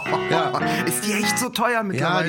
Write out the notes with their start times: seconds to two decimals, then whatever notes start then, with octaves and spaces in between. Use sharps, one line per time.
0.05 C2 F#4
0.29 F#4 F#5
0.60 F2 D#3 A3 F5 A6
0.79 B2
1.03 G#3
1.23 A#1 G#5 B6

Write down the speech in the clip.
ja. Ist die echt so teuer ja, mittlerweile?